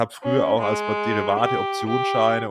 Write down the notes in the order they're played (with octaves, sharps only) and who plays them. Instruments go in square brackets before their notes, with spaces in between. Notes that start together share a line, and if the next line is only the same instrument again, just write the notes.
[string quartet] C#4
G#3
G4
G4